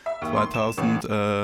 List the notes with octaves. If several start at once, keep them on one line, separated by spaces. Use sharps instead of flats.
E5
D#2
C6
E7
A1